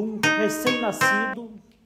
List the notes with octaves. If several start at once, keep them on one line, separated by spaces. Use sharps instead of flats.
D#4
C#5
C4